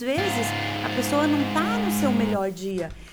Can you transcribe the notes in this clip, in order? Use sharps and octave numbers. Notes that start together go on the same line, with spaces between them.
G#2 F4